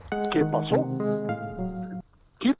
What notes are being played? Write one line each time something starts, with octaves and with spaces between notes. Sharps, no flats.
G#3 F#5
D#3
C3
G#3
A2 F5
F#3